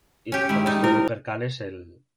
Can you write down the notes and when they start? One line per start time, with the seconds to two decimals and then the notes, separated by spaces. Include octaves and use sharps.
0.32 C#4 G4
0.49 D#3 G#3 E4
0.66 G3 D#4
0.84 E4 A#4 C5